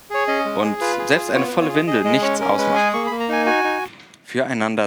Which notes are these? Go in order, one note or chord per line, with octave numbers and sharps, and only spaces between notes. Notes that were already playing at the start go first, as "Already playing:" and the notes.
G#4 C#5
C#4 D#5
G#3
G#4
F4 B4
G#4
F4
B3 C#5
F4 B4
C#5
G#4 D#5
G#4 D#5
G#3 D#5
C#4 C#5
C#4 A#4
G#3 B4
G#4 G#5
A#3 C#6
A#3 B5
A#5
D#4 G#5
F#4 G#5
D#4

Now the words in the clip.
und selbst eine volle Windel nichts ausmacht. Füreinander